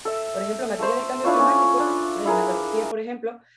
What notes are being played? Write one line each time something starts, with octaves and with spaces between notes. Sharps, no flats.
A4 E5
A3 A4 C5 C6
D4 E4 F4 C#5
C#4
D4
E4 G#4 A#4